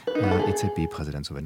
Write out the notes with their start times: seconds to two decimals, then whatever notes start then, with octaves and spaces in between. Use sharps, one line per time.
0.07 B4
0.15 D#4
0.23 B3
0.31 A4
0.39 G#4